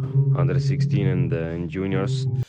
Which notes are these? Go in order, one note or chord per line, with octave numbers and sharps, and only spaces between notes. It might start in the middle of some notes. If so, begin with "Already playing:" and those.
Already playing: C3
C#3
C3
C#3
F3
A#2
C3
D#3
C3
A#2